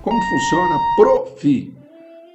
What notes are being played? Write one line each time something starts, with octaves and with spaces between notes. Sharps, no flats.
A#5